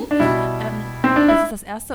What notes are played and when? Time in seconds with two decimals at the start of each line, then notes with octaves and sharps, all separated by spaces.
0.11 D4
0.20 B2 G3 E4
1.04 C4
1.16 D4
1.28 E4